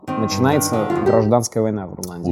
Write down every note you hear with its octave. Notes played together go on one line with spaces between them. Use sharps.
D#3 C4
G2
D#3 D4
D3 F4
F4
F2
G4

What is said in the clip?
начинается гражданская война в Ирландии.